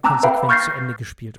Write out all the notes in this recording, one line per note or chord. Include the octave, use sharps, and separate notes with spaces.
C4 A5 A#5 D6 E6 F#6
B4 E5 F5 G5 B5
C#6 F6 G6 A6 A#6 C7